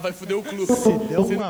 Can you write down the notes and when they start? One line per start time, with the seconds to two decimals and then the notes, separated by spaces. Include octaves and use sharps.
0.69 B3
0.85 A3
1.18 G3